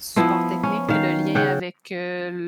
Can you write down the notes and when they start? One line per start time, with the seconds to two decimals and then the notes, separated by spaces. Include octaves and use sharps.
0.16 F3 B3 E4
0.63 C#4
0.89 D#3 F5
1.35 C#3 F#5 G5